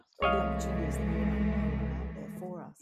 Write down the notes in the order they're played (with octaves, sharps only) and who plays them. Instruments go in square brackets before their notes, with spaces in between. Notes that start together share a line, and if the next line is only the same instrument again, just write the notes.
[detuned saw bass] C2 [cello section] E3 G#3 A3 [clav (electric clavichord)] C#5 D#5 F5